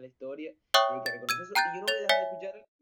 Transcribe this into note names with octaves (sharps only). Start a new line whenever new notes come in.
C#5 E5 G5 C#6 D#6 F#6
A6
E6 G#6 D#7
G5 A#5 F#6 G6 A6
C#5 A6 F7
C#5 E5 G#5 B6